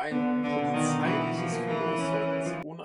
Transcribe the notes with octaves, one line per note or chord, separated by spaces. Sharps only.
D3 B3
D3
B2
D#3
E3 F#4
F3
A#3
E3
C#4
F3